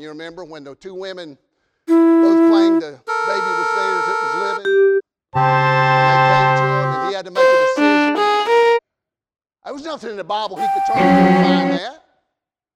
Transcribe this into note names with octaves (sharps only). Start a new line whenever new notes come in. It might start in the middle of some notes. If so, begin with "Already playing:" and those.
E4
A4 A#4
G4
C#3 C4 G4 C5 A5
C5
D4
G#4
A#4
G5
F3 F#3 C#4